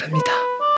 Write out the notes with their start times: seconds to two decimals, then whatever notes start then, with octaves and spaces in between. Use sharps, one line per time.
0.13 C5
0.18 B4
0.60 D5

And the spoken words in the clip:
합니다.